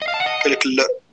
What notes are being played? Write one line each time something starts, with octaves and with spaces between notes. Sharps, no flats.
D#5
F5
A5
F#5
D#5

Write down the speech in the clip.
قال لك